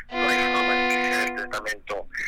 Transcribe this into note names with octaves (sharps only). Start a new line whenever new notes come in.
B3 F4